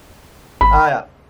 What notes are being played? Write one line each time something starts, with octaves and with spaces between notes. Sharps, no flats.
G#1 B5